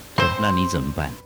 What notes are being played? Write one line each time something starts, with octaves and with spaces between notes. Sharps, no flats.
C4 C5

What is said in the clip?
对，那你怎么办？